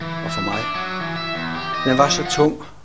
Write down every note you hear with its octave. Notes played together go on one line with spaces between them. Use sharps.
E3
E5
D4
F#3
E3
E5
E2
G4
D#5
F3
F#5